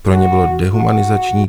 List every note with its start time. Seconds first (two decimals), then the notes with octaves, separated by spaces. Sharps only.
0.12 F#4
0.74 F#4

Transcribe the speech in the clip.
pro ně bylo dehumanizační,